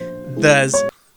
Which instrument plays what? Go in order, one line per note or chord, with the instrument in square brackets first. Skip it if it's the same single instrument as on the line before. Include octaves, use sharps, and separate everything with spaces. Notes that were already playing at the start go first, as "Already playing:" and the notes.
Already playing: [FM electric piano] A#2 F3 A#3 D4 [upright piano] C5
[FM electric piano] G#3 B3 E4 G#4
[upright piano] C#5